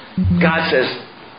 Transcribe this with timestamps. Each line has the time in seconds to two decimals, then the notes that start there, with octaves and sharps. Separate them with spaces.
0.17 F#3
0.24 F#2
0.30 F3